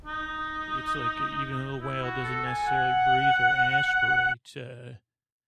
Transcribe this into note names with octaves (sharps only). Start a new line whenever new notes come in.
D#4
E4
F#4
A4
G#5
F#5